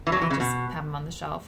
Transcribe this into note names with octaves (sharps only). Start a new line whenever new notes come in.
E3
F#3
E3
C#3
B2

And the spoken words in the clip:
I just have them on the shelf.